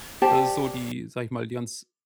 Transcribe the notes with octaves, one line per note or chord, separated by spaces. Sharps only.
G4 C5 D5 A5